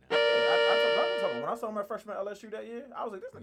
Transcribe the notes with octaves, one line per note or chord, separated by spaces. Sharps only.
A#4 D5